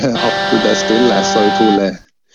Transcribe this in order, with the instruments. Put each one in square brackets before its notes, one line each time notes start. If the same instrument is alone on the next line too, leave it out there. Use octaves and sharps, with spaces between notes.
[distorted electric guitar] F3 G3